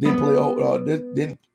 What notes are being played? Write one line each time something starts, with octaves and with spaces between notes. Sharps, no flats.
B3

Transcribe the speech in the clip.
didn't play a whole uh didn't, didn't